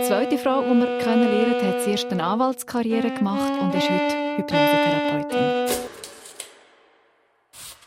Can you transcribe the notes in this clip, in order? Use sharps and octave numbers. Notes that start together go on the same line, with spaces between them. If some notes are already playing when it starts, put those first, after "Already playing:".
Already playing: B3
B3
C4
C#4
D4
D4
B3